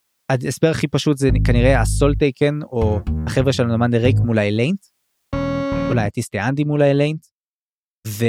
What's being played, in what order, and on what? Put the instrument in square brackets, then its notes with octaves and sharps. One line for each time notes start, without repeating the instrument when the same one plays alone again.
[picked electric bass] G#1
[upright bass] F2
D#2
F#2
G#1
[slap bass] E1 [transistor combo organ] C#4
[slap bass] D#1 F3